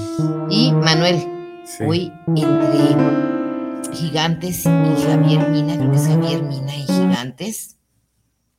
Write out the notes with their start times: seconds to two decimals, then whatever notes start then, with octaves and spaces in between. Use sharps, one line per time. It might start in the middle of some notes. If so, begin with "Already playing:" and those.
Already playing: E4
0.19 D#3
0.93 F4
2.27 E3
2.35 D#3
2.42 D3 E4
2.60 D#4
2.79 D4
2.99 C4
4.65 E3 C#4
4.79 D#3
4.93 D3
5.02 D#3 D4
5.40 D4
5.80 C3
5.88 C#3
5.97 D3
6.05 D#3
6.14 E3
6.89 F#3 C#4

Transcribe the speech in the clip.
Y Manuel, hoy entre Gigantes y Javier Mina, creo que es Javier Mina y Gigantes.